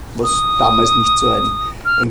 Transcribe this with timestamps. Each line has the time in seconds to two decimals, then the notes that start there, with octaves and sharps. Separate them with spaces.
0.23 D#6
1.85 F6